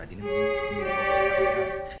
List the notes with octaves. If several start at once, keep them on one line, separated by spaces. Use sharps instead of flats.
G#4 C#5
G4 C#5 D5